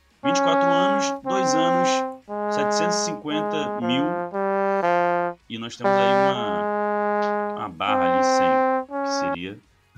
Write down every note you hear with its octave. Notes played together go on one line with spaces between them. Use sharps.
C#4
C4
G#3
G#3
F3
G3
F3
G3
G#3
C4
C#4